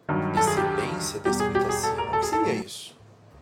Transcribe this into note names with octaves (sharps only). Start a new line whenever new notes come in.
G2 D#3 F#3
A4
G#4
G4
E2 B2 G3 G4
G#4
G4
G#4
A4
A#4
A4
G#4
A4
A2 F#3